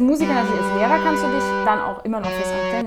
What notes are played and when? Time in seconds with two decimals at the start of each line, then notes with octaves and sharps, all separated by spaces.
0.20 G3 B4
2.23 F#3 C#5